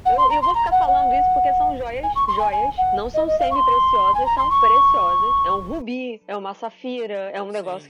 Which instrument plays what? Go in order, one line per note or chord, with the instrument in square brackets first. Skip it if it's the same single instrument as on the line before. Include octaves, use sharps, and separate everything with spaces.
[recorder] F#5
C6
A#5
C6
A#5
F#5
F#5
G#5
C#6
C6
G#5
G#5
F#5
D#5
D#5
F5
C#6
C6
G#5
A#5
C6
C#6